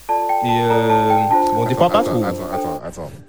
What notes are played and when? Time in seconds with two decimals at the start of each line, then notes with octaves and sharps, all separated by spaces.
0.09 F4 A4 D5 A5
0.29 G5
0.49 A5
0.70 F4 A4 D5 A#5
0.90 A5
1.10 G5
1.30 D4 F4 C5 A5
1.92 D4 F4 C5
2.53 D4 A4 C5 G5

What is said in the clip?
Et euh, bon, des Attends, fois, pas attends, trop. Attends, attends, attends,